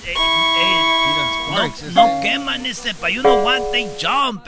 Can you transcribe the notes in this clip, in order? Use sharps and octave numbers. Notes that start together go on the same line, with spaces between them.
E4 C#6
C#4 F5
G#4 D5 F5 F#5 B5